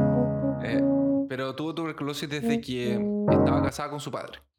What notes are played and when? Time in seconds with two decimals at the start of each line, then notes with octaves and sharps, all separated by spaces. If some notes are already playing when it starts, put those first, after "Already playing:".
Already playing: E2 C#3 G#3
0.14 B3
0.42 C#4
0.71 C#4
2.43 A#3
2.85 G#3
3.28 F#1 F#2 D#3 F#3 C#4